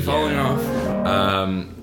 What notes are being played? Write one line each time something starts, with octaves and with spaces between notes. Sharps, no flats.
D#2
G3
D#2
G#4
C#3 A#4
D#2 C5
G3
D#5
D#2
C#3 D#5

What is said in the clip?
falling yeah. off. Um,